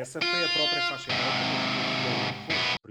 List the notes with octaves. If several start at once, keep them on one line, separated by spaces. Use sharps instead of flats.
F4
G#2 C3
F#2 B3